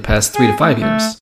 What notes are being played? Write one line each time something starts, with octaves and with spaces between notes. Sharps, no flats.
G#4
A3
A3